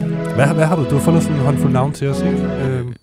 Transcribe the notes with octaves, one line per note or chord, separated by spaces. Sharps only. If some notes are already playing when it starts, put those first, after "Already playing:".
Already playing: C#3 E3 G#3
B4 E5
F#2 E3 G#3 B3
E2 C#3 F#3 B3 G#4 C#5
B4 E5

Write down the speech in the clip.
Hvad, hvad har du? Du har fundet sådan en håndfuld navn til os, ikke? Øh,